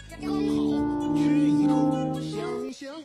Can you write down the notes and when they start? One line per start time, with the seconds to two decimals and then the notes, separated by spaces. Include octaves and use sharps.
0.19 D2
0.71 A#2 D4
1.03 D#2
1.59 C4
2.32 F4 G#4